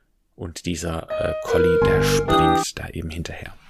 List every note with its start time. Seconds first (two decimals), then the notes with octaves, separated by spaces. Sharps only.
1.10 D#5
1.48 A#4 B4
1.82 G1 G#5 C6
2.28 E3 D4 G4 D#6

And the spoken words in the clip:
Und dieser äh, Collie, der springt da eben hinterher.